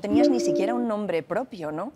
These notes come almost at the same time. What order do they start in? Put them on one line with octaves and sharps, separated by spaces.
D4 F4 D5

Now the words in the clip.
tenías ni siquiera un nombre propio, ¿no?